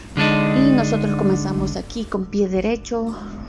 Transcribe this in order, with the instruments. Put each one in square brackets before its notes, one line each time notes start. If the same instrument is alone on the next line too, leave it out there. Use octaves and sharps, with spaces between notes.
[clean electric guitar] D3 G#3 D4 D#4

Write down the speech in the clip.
Y nosotros comenzamos aquí con pie derecho,